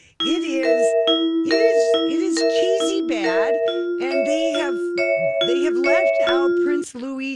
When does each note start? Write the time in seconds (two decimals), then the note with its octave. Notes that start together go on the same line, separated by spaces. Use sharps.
0.20 E4
0.63 A#4 E5
1.07 E4
1.51 A#4 E5
1.94 E4
2.37 A#4 E5
2.80 E4
3.24 A#4 E5
3.68 F4
4.11 C#5 E5
4.55 F4
4.98 C#5 E5
5.41 F4
5.84 C#5 E5
6.27 F4